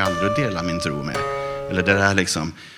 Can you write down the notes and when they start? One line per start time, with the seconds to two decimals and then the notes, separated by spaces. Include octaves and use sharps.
0.05 D5
1.14 C#3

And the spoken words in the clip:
jag aldrig att dela min tro med. Eller det där liksom.